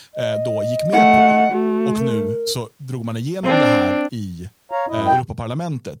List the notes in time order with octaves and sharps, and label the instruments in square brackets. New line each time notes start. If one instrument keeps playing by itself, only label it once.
[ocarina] D#5
[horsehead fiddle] A3 F#5
[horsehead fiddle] A3 [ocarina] F#4
[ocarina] A#4
[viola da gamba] C4 D4
[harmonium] C#5 F5 A#5
F#2 E4 D#5
[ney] G5